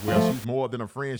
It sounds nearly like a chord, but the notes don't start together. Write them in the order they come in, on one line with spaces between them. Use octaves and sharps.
F4 F3 A3